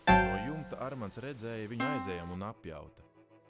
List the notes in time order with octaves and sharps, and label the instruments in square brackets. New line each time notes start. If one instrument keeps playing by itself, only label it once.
[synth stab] G#1 F#3 A5 [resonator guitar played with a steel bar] C5 F5 G5
[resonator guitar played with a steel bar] C4